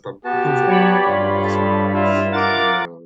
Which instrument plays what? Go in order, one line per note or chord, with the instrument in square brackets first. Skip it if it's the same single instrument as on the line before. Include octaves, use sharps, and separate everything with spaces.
[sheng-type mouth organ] B3 F#4 A5 [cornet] G4
[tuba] F#3 [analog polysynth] C#5 D5 B5
[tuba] G2 [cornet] F4
[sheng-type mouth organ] A4
[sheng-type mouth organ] E4 E5 [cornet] F4
[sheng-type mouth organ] F4 F#5 [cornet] A#4 [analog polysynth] D6 A6